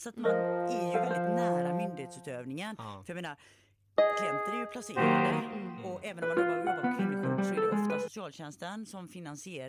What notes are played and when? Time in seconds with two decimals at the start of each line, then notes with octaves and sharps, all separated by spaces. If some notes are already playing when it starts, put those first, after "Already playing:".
0.24 F3 A#4 D#5
0.94 A4 C5 F5
1.07 C5 F5
3.98 G#4 D#5
4.96 D#3 F#3 A#3 F#4 G4 C5
6.22 B4
6.37 F4
6.67 F#5
6.84 B3
6.99 G3
7.23 C3
7.38 G3
7.57 A4
7.72 G#3
7.90 B4